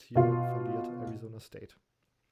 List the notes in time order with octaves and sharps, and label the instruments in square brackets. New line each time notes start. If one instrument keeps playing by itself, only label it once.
[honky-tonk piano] B2 F4